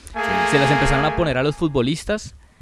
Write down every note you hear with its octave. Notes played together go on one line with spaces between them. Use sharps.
A3 A#3 G#4 G#5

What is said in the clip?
Sí. se las empezaron a poner a los futbolistas